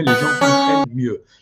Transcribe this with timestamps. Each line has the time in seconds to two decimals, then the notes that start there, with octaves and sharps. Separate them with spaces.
0.07 B3
0.41 C#4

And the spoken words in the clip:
et les gens comprennent mieux.